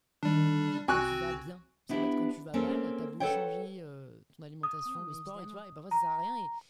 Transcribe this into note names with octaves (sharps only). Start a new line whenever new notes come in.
D#3 G3 D4
C2 C4 F#4 G#5 C#6 F#6
B3 D4 E4 F4 G4 B4
A#3 C4 C#4 G#4 A4
A4 B4 C#5 F#5 G5
D#6
A#5